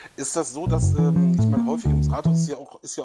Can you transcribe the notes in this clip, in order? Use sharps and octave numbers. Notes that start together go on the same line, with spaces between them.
B1
F#1
E3
F3
A2
A#3
D2
E3